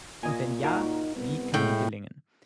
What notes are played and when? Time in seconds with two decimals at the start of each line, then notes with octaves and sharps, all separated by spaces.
0.23 A#2 D#5 G#5
0.63 D#4 F#4 A#4 F5
1.15 C2 B3
1.54 A2 G#3 G5